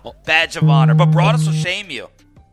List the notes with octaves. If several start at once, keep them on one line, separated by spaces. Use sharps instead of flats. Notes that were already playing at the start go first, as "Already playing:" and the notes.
D#3